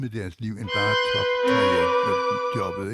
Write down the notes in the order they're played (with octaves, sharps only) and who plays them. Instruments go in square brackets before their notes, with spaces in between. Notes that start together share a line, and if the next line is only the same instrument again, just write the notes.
[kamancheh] B4 [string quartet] C6 F#6 G6
[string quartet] C4 A#4 C#5
D6